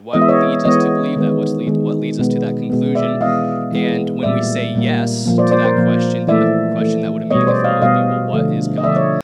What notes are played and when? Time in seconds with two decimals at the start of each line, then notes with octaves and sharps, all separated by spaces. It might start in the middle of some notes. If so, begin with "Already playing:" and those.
0.13 E3 G#3 B3 D#5
0.21 E5
0.29 C#5 D#5
0.65 E3 G#3 B3 C#5 D#5
1.16 D#3 G#3 B3
1.67 D#3 G#3 B3
2.19 B2 G#3 B3
2.70 B2 G#3 B3
2.95 D5 E5
3.21 E3 G#3 B3 D#5 F5
3.72 E3 G#3 B3
4.23 A#2 G3 A#3 D5 E5
4.75 A#2 G3 A#3
5.25 A#2 F3 A#3
5.38 C5 D5
5.51 C5 D5
5.65 A#4 C5
5.77 A#2 F3 A#3
6.28 E3 A3 D5 E5
6.79 E3 A3
7.31 B2 G3 B3 C#5 D#5
7.47 C5 D5
7.64 D#5 F5
7.82 B2 G3 B3 D#5 F5
8.33 D3 F3 A3
8.78 D#5
8.84 D3 F3 A3 D5 E5
8.96 C#5 D#5